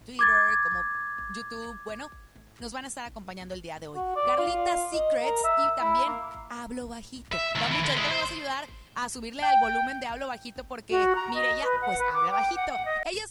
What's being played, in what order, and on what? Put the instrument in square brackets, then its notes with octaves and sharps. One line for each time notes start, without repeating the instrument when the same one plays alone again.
[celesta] D6 G#6 A6
[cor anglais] F#4
D5
F4
D#5
A#4
E5
E4
A#3
[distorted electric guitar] E5
C#2 D#3
E3
D3
G#3 E4
C5
[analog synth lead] G5
[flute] F#4
A#5
D#5
B4
F#5
B4
D6
G5
F#5
F#5
D#5